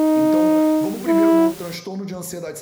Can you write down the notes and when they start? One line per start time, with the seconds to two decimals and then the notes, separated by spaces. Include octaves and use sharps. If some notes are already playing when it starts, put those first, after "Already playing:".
Already playing: D#4
1.07 E4